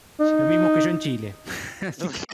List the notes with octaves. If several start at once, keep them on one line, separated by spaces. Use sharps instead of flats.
D#4